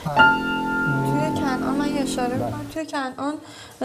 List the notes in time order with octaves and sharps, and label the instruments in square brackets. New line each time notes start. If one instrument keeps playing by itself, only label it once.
[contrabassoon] F1 [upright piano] A5 F6